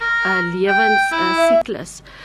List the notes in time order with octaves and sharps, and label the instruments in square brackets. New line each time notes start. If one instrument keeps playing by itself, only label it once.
[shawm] A#4
G5
E4
[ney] E5